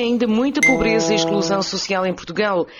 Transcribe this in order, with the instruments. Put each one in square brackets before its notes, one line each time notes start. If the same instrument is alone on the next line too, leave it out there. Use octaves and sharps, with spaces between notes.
[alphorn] E3 [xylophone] C7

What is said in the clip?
há ainda muita pobreza e exclusão social em Portugal.